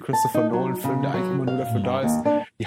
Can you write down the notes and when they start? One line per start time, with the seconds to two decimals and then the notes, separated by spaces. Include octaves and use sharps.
0.13 A5
0.34 D#4
0.53 F#3
0.84 C#3
1.14 F#3
1.47 F5
1.83 G2
2.03 D#2
2.25 D4